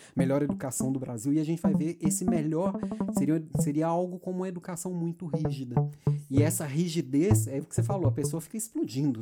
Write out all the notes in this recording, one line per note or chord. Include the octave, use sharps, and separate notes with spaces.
F3
G3
A3
G3
F3
G3
A#3
A3
G3
A3
G3
A3
G3
A3
G3
D3
E3
E3
D3
D3
D3
A#2
A2
A#2
C#3
A#2
D3